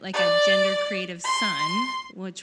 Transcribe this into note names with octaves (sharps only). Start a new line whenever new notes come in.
D5
C6